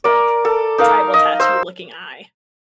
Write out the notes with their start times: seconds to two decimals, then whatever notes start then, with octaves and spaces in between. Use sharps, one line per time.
0.04 A#4 D5
0.45 A4
0.78 D#4 A#4 F5
1.14 D#5
1.40 C5 E6